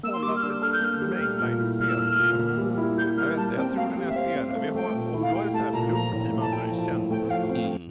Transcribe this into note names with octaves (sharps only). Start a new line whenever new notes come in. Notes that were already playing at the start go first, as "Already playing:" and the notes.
A#3 E6
C6
G3 D6
F6
D4 E6
A4 F6
G6
A#3 F6
G3
A3 F6
A#2
E4
A#2 F6
E6
A3 F6
A#2
A#3
G3
E4
G3 G6
A#3 F6
G3 A5
C4 G5
A3 F5
G4
E5
C5 F5
C4
A3
A3 G5
A#2
E4
F5
G4 G5
A3 A5
A#2 A#5
F3 A#5
A2
A3
A5
E4 G5
F3
A2
A3 G5
G5
F3 F5
C4 G5